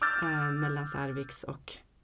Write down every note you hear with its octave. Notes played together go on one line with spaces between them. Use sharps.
D6 E6 F6 G6 A6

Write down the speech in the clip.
eh, mellan cervix och